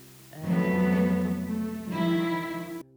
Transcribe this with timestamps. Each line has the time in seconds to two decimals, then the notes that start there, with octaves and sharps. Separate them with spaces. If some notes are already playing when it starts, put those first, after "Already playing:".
0.43 F2 F#3 A3 B3
1.47 A3
1.91 D#3 F3 E4